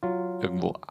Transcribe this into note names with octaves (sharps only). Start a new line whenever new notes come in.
F#3 F4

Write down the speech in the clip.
irgendwo